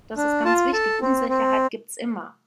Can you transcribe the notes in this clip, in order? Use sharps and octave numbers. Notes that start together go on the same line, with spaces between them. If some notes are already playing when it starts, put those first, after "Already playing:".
D4
F4 A5
A4 A5
C4
C4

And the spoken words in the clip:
Das ist ganz wichtig. Unsicherheit gibt es immer.